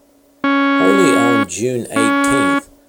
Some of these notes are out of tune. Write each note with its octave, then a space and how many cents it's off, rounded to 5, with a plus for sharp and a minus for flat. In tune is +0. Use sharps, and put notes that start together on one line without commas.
C#4 +5
C#4 +20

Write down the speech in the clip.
Early on June 18th,